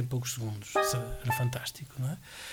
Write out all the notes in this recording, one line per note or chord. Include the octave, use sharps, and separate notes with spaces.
G4 D#5 G#5 D#6
A5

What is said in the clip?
em poucos segundos. Isso era fantástico, não é?